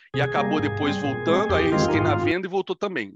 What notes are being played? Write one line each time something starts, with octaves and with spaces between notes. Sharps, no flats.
C3 G#4
G3 A#3
G#2
G3 C4
A#2
G#3 C4
G#4
F2 G4
D#3 G#3 C4 F4
D#4
G#2 F4
F4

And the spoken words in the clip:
E acabou depois voltando, aí arrisquei na venda e voltou também.